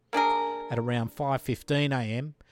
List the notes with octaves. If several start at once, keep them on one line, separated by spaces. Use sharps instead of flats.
A#3 D4 G#4 A#4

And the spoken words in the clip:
At around 5:15 a.m.,